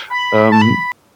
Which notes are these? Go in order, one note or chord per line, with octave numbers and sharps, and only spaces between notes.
B5
A5
B5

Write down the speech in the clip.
ähm,